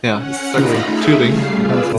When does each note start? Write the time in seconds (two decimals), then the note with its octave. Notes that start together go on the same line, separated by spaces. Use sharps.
0.11 C#4 F#5
0.49 D#4 F4 A#5 B5
0.83 A3 G#4 E5
1.25 C#3 G3 A3 F5 C7
1.56 F4 G#4 B4 D5 F5 E6